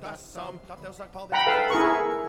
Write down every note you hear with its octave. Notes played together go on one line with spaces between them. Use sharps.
F#5 G5 A#5 B5
A4 B4 F5 A5
E4 G#4 A#4 C#6